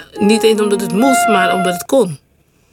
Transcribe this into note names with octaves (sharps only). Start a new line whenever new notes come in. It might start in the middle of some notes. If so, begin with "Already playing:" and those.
G#4
A#3
F5